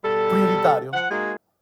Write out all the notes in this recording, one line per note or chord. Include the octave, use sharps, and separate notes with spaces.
B2 G3 A4
F3 F#5
G#3 A#3 D#4 F#4 G#4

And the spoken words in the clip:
prioritário.